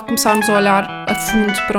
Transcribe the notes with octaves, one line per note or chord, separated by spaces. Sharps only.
C#4
A3 A5
G#5
E3
F#5
E3
E3
E3 F#5
G3 G5
B3 F#5
E5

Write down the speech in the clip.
começarmos a olhar a fundo para